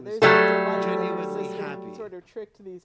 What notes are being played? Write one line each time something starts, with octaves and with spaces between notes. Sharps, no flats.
F#3 G3 A3 A4